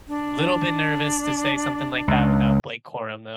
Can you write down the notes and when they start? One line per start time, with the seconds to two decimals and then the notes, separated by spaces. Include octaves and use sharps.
0.08 D4
2.08 C#2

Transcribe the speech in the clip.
Little bit nervous to say something like that without Blake Corum, though.